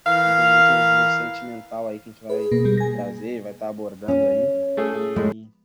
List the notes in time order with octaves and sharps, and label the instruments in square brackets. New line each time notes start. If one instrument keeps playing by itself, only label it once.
[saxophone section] E3 A#4 F5
[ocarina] G#4 [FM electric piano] B4
[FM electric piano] B2 A#3
B2 G3
G#5 A#6
[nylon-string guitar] C#4
[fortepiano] A3 G#4
[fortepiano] A2 [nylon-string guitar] G#3